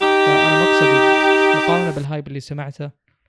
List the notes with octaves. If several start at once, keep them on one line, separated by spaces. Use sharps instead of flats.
D#4 G4